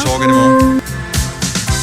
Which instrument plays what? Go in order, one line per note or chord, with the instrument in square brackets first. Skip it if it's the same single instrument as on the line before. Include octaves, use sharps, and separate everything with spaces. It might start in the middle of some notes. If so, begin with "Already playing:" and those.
[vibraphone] C4 [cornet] C5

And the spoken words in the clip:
talk anymore.